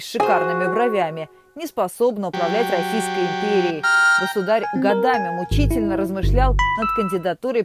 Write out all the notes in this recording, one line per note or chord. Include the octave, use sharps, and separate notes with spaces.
F#4 G#4 C5 G#5
F#3 G4
G5 A#5 F6
G#5
C4
A#4
G#5
G#1
E4
G1
B5
E6